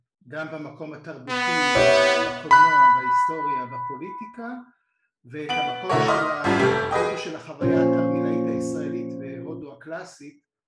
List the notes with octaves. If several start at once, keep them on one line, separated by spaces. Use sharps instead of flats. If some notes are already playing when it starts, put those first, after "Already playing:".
B3
E4 G4 C#5
B5 F#6
B3 D7 F#7
D3 A3 E4 F#4 A#4 C#5
D#5 E5 C6 D6 D#6 F6
G#1 F#2 G3 F4 A5
F1 A3 G4 E5
G#4 B4 D#5 G5
A#2 F3 C#4 C5